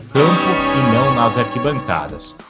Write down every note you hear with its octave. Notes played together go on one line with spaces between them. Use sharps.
G3 B3 C#4 D#4 C#5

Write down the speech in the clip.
campo e não nas arquibancadas.